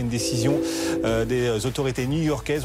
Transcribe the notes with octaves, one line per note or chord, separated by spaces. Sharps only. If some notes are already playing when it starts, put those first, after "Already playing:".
C#4 E4 G4 B4 C5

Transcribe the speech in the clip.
une décision euh, des autorités new-yorkaises.